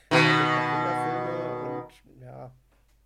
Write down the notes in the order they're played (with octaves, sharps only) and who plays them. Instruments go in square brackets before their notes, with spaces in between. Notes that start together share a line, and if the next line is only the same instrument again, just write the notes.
[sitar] B2 D#3